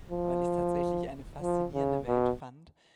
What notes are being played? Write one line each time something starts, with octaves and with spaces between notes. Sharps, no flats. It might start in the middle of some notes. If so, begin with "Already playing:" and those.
F3
F3
C#3
B2